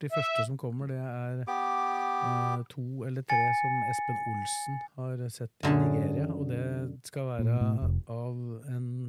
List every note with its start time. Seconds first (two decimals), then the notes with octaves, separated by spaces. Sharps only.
0.12 E5
1.47 B3 G4 D6
3.29 G#5 A6 C#7
5.63 F#2 D3 G#4 A5
7.39 A#2
7.61 A2
7.82 F1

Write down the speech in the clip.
De første som kommer, det er uh, to eller tre som Espen Olsen har sett i Nigeria. Og det skal være av en